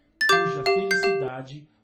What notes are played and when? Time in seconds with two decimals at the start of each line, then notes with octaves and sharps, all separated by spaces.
0.21 A6
0.29 G4 F5 D6 G6
0.66 G4 F5
0.91 G6 C7
1.03 G4 F5